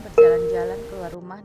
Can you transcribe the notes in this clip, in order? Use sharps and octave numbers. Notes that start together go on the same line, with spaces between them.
A#4